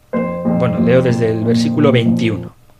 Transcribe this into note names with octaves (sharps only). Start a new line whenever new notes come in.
F2 C5
F2
F3
F2
A#2
A#2
F3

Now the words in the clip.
Bueno, leo desde el versículo 21.